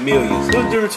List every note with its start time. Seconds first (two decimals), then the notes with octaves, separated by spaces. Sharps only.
0.11 C#2
0.30 C#2
0.49 F1 A#6